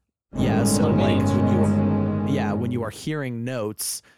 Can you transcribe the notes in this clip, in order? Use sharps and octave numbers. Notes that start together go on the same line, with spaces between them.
G1 A2 D#3 G#3 C#4